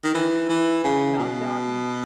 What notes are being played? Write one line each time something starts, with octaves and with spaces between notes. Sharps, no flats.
D#3
E3
E3
C#3
B2